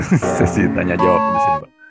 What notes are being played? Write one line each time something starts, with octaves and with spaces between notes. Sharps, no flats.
B1 G4
F2
A2 C#3
C#5 A5 B5
G#5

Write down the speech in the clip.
Ya. Sesi tanya jawab di sini, Pak.